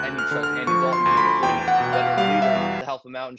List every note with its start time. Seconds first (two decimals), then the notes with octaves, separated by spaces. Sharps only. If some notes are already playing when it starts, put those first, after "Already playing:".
Already playing: D2 F#6
0.19 F6
0.31 D3
0.43 F6
0.67 F3 C#6
0.93 C6
1.06 D2
1.17 B5
1.43 E2 G5
1.68 F#5
1.80 B2
1.93 F5
2.17 G3 F5
2.42 E5
2.55 E2